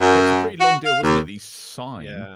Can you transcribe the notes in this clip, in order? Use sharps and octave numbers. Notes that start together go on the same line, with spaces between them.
F#2
F#4
F5
D#2